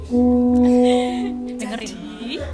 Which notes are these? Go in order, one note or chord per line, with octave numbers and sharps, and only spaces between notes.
B3